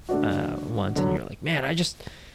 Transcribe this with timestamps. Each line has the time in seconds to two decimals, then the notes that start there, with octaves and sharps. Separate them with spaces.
0.09 A3 D4 F#4
0.96 D3 F#3